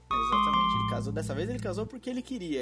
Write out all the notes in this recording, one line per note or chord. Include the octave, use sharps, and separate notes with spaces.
A1 C#6 D#6
G#3 C6 D6
F3 C6 D6
A2